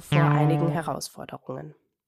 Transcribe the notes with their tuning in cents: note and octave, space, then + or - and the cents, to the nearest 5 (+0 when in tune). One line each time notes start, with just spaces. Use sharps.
D3 +0